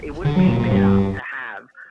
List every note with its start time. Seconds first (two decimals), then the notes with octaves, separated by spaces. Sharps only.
0.25 D3
0.36 F#3
0.48 A#2
0.59 A#2
0.71 G2